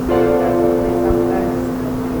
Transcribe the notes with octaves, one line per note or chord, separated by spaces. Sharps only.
F4 A4 C5 D5 F5 F#5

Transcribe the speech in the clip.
Holy Presence, they sometimes, uh, you